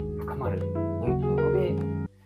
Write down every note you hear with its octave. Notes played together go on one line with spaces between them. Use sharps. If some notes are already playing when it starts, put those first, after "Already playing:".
Already playing: D#2 D#3 G#3 G#4
F#2 D#3 G#3 B4
B4
E4
D#2 C#3 F#3 A#3 F#4
G#4
A#4
F#2 D#3 G#3 C#4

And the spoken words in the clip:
深まるので、